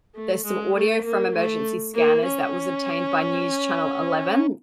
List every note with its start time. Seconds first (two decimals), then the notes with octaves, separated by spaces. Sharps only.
0.15 A3
0.46 G#3
0.75 A3
1.04 A#3
1.35 A3
1.95 A#3
2.25 C#4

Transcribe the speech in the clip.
There's some audio from emergency scanners that was obtained by News Channel 11.